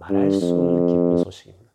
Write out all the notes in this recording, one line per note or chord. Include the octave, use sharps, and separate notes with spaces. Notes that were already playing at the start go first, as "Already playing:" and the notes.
G2
F2